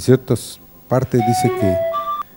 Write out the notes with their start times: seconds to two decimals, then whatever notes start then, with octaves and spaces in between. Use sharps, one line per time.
1.19 F#5
1.46 F#4
1.59 E5
1.93 D6